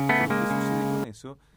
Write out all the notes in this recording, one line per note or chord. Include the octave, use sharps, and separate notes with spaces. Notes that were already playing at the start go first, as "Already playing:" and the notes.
Already playing: C#3
A3 B3
E3
G#3 A#3
C#3